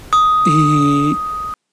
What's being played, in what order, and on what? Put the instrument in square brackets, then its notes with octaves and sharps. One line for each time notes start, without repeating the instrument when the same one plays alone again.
[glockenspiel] D#6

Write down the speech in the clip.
Y